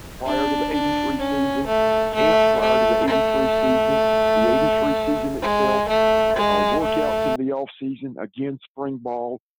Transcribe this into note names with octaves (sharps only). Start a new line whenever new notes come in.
D4
D4
C#4
A3
A3
A3
A3
G#3
A3
G#3
A3